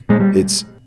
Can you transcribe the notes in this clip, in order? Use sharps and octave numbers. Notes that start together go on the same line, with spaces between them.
A#2 G#3
G3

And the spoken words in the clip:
it's